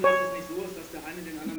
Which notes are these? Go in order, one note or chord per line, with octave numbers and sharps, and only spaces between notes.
C#5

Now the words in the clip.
dass es nicht so ist, dass der eine den anderen